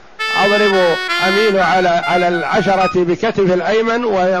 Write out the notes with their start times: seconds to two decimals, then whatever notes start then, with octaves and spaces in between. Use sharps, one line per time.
0.19 A4
0.72 F#4
1.09 F4
1.60 F#5
2.02 F5
2.33 F#5
2.80 D#6